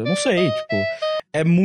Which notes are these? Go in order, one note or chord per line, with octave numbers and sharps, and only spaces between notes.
D5
D#5
E5
D#5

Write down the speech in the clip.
Eu não sei, tipo, é